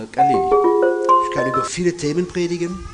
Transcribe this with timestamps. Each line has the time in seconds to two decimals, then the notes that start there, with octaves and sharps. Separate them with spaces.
0.18 F#5
0.34 G4
0.52 G#4
0.64 F4
0.82 C5
1.09 C6
1.38 D#5
1.54 E6